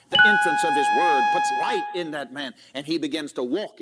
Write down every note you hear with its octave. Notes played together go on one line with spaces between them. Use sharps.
G#5 F#6 F#7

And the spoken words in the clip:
The entrance of his word puts light in that man, and he begins to walk